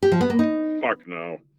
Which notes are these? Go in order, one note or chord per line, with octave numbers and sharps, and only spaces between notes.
G4
F3
B3
A#3
D#4